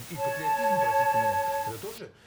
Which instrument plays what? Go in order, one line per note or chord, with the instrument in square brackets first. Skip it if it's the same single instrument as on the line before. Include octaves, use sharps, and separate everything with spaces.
[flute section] C#5 A5